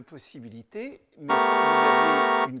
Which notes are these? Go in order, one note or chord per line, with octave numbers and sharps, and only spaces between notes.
A3 B3 G4 A#4 A#5 C#6